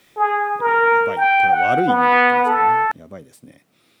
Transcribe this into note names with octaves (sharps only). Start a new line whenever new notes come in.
G#4
A#4
G5
F#5
B3
A4